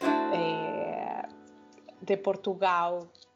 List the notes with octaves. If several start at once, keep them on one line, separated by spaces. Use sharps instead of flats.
A3 D4 E4 F#4 C5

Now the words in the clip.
é, de Portugal